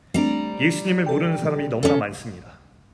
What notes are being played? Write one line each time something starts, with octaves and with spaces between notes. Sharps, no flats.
G3 A3 C4 D4 A#5
A4 G5
C#4 A4